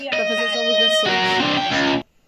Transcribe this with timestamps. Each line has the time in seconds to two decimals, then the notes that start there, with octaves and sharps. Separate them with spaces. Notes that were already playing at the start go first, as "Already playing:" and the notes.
0.13 D#5
1.06 F#4 A#4
1.40 C4 D4
1.57 F2 G5
1.72 C#2